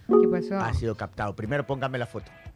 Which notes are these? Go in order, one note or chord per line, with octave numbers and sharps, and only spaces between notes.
A#3 F#4 G#4